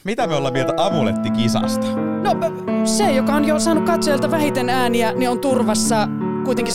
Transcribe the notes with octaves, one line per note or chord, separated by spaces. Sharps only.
E3
E4
A2
A2
C4
D#3
F#3
A3
A2
A3
F#3
B2
F#3
B3
F#3
A2
D3
F#3
A#3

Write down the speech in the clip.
Mitä me ollaan mieltä amulettikisasta? No se, joka on jo saanut katsojilta vähiten ääniä, niin on turvassa kuitenkin